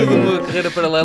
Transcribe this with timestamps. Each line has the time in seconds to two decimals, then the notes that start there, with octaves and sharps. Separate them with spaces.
0.07 C#4
0.11 F3
0.15 C4